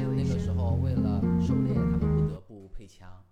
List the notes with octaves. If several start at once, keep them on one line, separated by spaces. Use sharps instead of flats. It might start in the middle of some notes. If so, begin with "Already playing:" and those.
Already playing: C3 G#3 C4
F2
F2
C3
F2 G#3 C4
F2 F3 A#3
C3 G#3 C4
G#3
D#2 F3 A#3
D#2 D#3 G#3